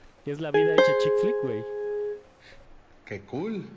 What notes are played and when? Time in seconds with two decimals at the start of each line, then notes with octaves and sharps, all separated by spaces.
0.54 G#4
0.78 C5